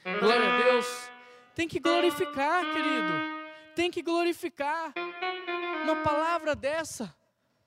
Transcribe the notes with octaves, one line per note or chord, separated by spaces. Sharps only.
F#3
G#3
A#3
B3
D4
D#4
F4
F#4
F4
F4
D#4